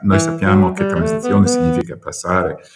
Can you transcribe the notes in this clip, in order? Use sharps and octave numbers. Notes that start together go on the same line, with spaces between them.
E3
F#3
G3
G3
A3
B3
B3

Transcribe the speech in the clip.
Noi sappiamo che transizione significa passare